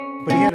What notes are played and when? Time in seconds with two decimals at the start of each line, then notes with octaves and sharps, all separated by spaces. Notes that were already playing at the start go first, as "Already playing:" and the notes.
Already playing: C#4
0.30 C#4